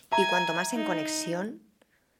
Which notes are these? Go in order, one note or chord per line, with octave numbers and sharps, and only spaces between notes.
E5 G#5 A#5
D#4